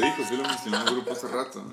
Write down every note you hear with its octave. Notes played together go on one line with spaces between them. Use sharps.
F#5 A#5 A6 E7